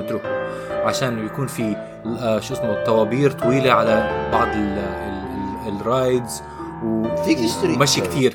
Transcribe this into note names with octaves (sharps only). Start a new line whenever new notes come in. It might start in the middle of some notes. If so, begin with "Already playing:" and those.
Already playing: A2 D5
A1 C5
A1 D5
E3
A2 E5
A#1
A#1 D5
C5
D5
E3
D3 E5
D5
D2 C5
A4
D2 G4
F3
C3
D2
D2
E3
E2 D5
F1
F3